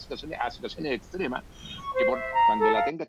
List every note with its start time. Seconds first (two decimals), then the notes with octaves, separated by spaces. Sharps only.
1.79 C#6
1.94 C5
2.11 E5
2.33 A#5
2.59 A4
2.75 F5